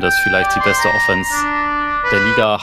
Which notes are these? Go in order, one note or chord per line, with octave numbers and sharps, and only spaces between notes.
G5
D5
C6
A#5
D4
B4